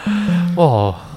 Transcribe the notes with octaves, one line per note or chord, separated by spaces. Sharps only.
G#3
F3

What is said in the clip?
哇！